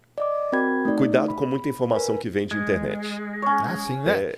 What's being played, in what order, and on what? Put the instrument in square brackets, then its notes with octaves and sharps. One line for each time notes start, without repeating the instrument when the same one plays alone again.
[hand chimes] D5 D#5 D6
C4 F#4 A#4 G5 B5 G#6
A3 D#4 D5
B5
A#4 B4 G#5
[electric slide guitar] G#3
[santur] C#4 C#5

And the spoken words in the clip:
Cuidado com muita informação que vem de internet. Ah, sim, né?